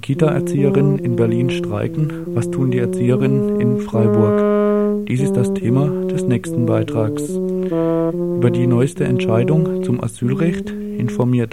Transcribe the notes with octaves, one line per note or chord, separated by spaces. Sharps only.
F3
G3
F3
E3
F3
F#3
G#3
G#3
G3
F#3
E3
D3
F#3
E3
F3
F#3
G3
G#3